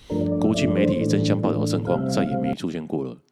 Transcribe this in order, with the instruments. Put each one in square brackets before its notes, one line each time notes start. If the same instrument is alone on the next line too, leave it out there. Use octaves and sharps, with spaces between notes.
[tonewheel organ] G2 F3 A3 D4 A#4
D5
D5
E5
G2 F3 A3 D4 D5
C5
A2 E3 A3 D4
A2 E3 A3 D4
C3 G3 C4 F5
E5
F5
C3 G3 C4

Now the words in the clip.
国际媒体争相报道的盛况再也没出现过了。